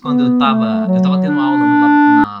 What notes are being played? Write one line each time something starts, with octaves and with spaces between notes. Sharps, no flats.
B3
A3
F#3
D4